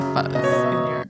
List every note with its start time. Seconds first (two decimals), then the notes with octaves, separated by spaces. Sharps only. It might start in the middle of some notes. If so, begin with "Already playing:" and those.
Already playing: F#2 C#3
0.35 B2 D#5
0.44 C#5
0.52 D#5
0.64 E5
0.79 B2